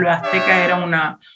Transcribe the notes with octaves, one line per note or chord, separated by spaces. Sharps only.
D4 G4 C#5 E5